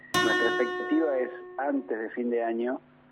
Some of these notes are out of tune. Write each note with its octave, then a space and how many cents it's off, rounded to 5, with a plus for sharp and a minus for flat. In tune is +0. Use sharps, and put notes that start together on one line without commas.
F#4 -35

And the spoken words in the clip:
nuestra expectativa es antes de fin de año